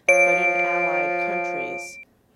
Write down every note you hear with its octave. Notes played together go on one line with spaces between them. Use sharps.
F3 C#5 D7